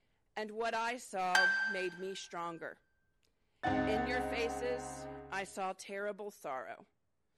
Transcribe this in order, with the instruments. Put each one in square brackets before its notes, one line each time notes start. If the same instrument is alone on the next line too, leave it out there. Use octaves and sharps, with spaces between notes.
[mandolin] G6
[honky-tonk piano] C#2 C4 D#4 F#5 A6